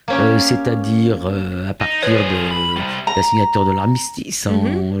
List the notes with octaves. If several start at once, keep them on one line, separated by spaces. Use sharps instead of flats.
A#3 C#4 G4
D#4
F3 G#4 B4 C#5
B5
C3 G3
A#5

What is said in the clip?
c'est-à-dire à partir de, la signature de l'armistice en mhm.